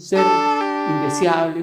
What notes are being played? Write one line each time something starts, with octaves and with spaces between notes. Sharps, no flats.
D4 A4
G4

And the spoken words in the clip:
ser indeseable,